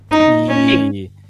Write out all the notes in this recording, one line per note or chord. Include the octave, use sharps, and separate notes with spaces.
D#4
C#4